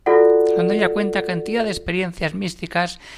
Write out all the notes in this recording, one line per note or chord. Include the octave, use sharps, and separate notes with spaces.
F4 F#4 A4 D5 F#5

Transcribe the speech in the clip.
donde ella cuenta cantidad de experiencias místicas,